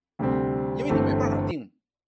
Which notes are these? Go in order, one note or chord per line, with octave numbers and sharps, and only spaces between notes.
D2 C3 G3 C4
G1 G2 E3 A3 C4